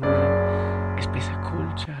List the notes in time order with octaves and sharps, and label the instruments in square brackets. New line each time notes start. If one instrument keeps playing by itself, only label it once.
[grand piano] F#1 F#2 C#3 D5